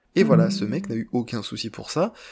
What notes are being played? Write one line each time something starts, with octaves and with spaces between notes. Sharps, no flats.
A3
E3
G3